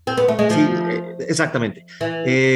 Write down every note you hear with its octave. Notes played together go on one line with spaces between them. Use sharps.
C4
B3
A3
G#3
F3
E3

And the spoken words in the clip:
Sí, eh, exactamente.